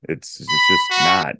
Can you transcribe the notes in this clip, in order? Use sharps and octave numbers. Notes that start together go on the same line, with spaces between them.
B5
F#4